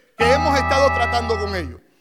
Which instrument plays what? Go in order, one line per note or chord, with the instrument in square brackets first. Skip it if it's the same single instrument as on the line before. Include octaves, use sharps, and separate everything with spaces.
[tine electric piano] E2 D#6 E6 [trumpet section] G3 G4 E5 [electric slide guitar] G#5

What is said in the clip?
que hemos estado tratando con ellos.